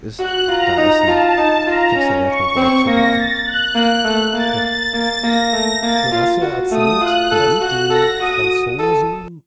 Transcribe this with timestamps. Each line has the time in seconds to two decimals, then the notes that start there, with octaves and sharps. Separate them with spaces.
0.19 F#4 F#6
0.48 F4 A#5
0.78 D#4 A#5
1.08 F4 A5
1.37 D#4
1.67 F4 A#5
1.97 C#4
2.26 C#6
2.56 C4
2.85 A#3 A#6
3.15 A6
3.46 F#6
3.75 A#3
4.05 A3
4.34 A#3 A6
4.64 A6
4.94 A#3 A6
5.23 A#3 A#6
5.53 A3
5.82 A#3 A6
6.12 F4
6.41 F#4
6.72 A3 D#6
7.01 F4 F#6
7.31 A4
7.60 F#4 F#6
7.90 A4 A#6
8.20 F#4 D#6
8.79 A4